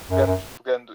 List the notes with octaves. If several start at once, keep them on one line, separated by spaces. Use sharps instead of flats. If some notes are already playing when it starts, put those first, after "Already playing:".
F#2
F#2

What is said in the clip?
pegando, pegando,